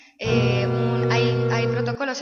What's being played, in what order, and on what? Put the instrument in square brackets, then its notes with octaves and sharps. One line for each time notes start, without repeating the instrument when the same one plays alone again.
[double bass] B2 A#3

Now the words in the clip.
eh, un, hay, hay protocolos